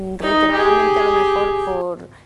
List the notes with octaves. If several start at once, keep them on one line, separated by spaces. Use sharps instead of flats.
D#4
G4 G#4